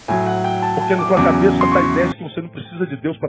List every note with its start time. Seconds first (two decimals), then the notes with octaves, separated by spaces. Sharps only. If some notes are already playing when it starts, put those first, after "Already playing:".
0.08 A2 F#3 G#5
0.26 F#5
0.44 G5
0.62 A5
0.81 A5
0.99 D6
1.17 E2 C#3 F#3 D6
1.61 C6
1.72 C#6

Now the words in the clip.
Porque na tua cabeça está a ideia de que você não precisa de Deus para